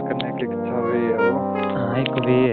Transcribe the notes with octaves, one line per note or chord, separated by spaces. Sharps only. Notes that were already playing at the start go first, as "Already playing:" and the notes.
Already playing: C#3 F3 G#3 C4
G2 F3 A#3
C#5
G2 G3 C4 A#4
G#4
C3 D#3 A#3 D#4 G4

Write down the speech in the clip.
करने का एक अच्छा वे है वो? हाँ एक वे